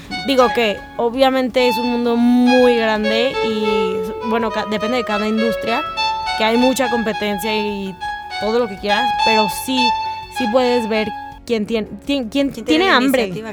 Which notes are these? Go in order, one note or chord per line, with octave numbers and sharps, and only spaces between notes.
F#5
G#5
A5
G#5
C#5
A4
A4
B4
D#5
D#5
E5
C#5
E5
A5
F#5
A5
G#5
G#5
A5
G#5
F#5
G#5
A5
A5
G#5
A5
G#5